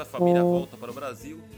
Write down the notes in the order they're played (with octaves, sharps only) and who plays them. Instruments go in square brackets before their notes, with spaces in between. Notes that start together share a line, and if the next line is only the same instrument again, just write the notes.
[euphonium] F3